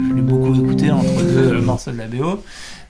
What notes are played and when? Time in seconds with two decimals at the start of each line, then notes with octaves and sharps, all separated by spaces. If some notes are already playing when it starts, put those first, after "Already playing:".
Already playing: C4
0.11 C3
0.28 G4
0.46 C4
0.64 G3
0.82 F3
1.01 C5
1.19 F4
1.36 C4
1.54 A2